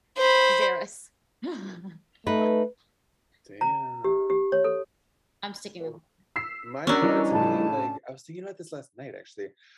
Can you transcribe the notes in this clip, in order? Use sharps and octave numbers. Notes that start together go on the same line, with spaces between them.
C5 B5
A3 D#4 B4
A#5
G4
G4
C#5
A4
E6 B6 C7
C#4 D4 A#4 A#5 C#6 E6
E3 G3 D#4
A2 C#3 A5